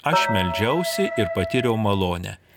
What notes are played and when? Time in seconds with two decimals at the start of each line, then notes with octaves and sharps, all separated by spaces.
0.13 C#5 E5 A#5 E6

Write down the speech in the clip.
aš melžiausi ir patyriau malonę